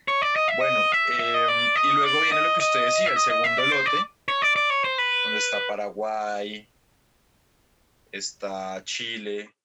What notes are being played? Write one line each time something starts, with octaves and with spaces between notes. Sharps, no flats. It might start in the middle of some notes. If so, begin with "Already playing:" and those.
C#5
D5
D#5
E5
D#5
E5
E5
D#5
D5
D#5
D5
D#5
D#5
E5
D#5
D#5
E5
D5
C5
D5
C#5
D5
D5
C#5
C5
B4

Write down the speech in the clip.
Bueno, eh, y luego viene lo que usted decía, el segundo lote, donde está Paraguay, está Chile,